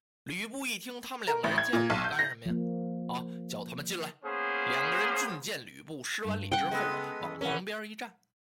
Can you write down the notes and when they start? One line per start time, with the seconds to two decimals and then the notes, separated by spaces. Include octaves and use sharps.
1.28 A#4
1.44 A1
1.58 G#6
1.73 A#2
1.90 B1
2.04 G6
2.19 A#6
2.46 F3 A#3
4.25 A#3 B3 C#4 G#4 C5
6.25 G2
6.52 C#3 F#5 G5
6.71 G#3 B3 A4
7.21 E3 C#4
7.41 E3 C#4 A#4 F#5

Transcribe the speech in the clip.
吕布一听，他们两个人见我干什么呀？啊，叫他们进来。两个人觐见吕布，施完礼之后啊，往旁边一站。